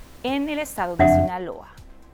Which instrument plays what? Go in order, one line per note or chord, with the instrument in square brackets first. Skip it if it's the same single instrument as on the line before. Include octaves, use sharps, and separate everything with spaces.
[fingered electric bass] F#1 F2 [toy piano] D4 E5 F#5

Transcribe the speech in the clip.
en el estado de Sinaloa.